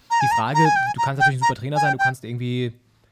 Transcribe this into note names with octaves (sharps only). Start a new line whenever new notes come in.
A#5
G#5
A#5
A#5
G#5
G5
G#5
A#5
G5
A#5
G#5
G5
G5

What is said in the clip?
die Frage, du kannst natürlich ein super Trainer sein, du kannst irgendwie